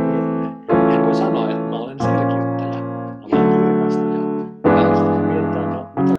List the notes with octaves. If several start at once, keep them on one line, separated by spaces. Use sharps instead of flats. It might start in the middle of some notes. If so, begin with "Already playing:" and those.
Already playing: E3 A3 C4
E3 A3 C#4 F4 A4
A#2 F3 A#3 C#4
D3 F#3 A3
G2 E3 G#3 B3 D4
C#3 F#3